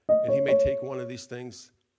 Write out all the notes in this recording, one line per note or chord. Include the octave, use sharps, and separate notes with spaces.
D#5
C#5
C#5